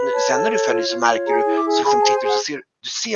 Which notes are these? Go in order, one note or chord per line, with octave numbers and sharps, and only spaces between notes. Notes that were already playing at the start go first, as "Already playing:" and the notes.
Already playing: B4
C#5 A5
A4
C#5
F4
F4
C#5
G#4 A#5
E4
D6
G#4
G#4 B5
A5
C5
G#5
G#4 F#5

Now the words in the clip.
sen när du följer så märker du, så liksom tittar du så ser du ser